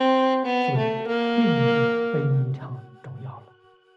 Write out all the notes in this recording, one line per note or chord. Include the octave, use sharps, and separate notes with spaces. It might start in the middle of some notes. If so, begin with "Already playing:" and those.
Already playing: C4
B3
A3
A#3